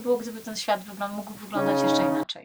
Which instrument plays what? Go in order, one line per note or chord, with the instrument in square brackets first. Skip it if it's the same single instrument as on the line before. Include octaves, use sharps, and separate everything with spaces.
[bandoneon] C#3 C#4 [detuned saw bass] D#4